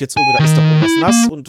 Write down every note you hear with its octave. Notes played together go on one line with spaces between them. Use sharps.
G#5
D#3
E4
A#3